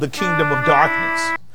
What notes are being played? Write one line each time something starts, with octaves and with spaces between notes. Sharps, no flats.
D4
D4
E4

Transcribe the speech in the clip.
the kingdom of darkness.